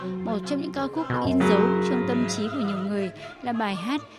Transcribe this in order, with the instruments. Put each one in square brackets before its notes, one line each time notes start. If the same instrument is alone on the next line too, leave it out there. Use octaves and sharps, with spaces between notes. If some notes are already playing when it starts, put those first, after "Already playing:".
Already playing: [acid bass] F#3
C#3
B2
B2
F#2
[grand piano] C#3 F#3
[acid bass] G#2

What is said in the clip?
Một trong những ca khúc in dấu trong tâm trí của nhiều người là bài hát